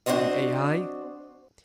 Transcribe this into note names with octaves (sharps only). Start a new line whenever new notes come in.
C4 D4 F#4 C5 D#5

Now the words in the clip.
the AI